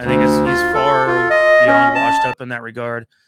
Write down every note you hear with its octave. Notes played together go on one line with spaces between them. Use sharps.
D2
F4
A4
F4
D#5
C#4
A5